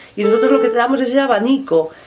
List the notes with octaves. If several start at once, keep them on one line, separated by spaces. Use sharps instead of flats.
A4